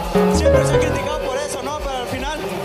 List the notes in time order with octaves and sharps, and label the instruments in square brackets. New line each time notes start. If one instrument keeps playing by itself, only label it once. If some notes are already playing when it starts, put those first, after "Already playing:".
[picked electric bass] F#3 [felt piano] G#4
[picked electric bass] D#2
[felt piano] C#5
[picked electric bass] C#3 [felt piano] C5
[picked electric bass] E1 [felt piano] B4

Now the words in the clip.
siempre se ha criticado por eso, ¿no? Pero al final